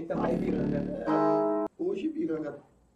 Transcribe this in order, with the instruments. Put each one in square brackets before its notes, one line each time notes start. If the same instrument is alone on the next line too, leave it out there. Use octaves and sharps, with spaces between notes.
[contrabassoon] D1
[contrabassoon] D#3 [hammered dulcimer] G#3 D#4 E4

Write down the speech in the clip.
também Ibiranga. É, hoje Ibiranga